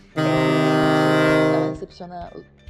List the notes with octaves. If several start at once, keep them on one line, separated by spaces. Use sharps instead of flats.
C3 D#3